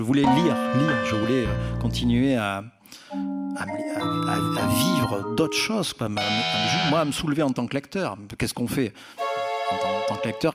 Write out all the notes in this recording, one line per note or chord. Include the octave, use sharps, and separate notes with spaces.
A#3 C5 D5 F#5 A#5
G6 A6
A#1 A2
G3 C#4
D4 D#4 D#5 F5
A2 E3 D4 E4 D6 E6
A#3 C4 D#4 D#5 C6 F6
D#4 G#4
E3 F#5
A4 C#5 F5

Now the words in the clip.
voulais lire, lire, je voulais euh, continuer à, vivre d'autres choses, quoi. moi à me soulever en tant que lecteur. Qu'est-ce qu'on fait? En, tant, que lecteur